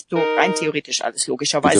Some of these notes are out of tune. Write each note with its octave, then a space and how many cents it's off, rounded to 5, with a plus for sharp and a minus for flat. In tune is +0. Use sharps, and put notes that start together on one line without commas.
D#4 +0 A#4 +0